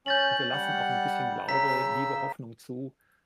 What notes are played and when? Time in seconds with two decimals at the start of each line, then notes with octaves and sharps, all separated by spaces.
0.06 C#4 G6 A6 F#7
0.53 G3 F#5
1.48 C#3 A#5 E6 B6